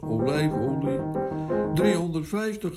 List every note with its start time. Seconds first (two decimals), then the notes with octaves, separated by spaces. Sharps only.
0.03 D#3
0.19 G3 C4
0.35 D#3
0.51 G3 C4
0.67 D#3
0.84 G3 C4
0.99 D#3
1.15 G3 C4
1.31 D#3
1.48 G#3 C4 F4
1.64 D#3
1.79 G#3 C4 F4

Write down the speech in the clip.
olijfolie, 350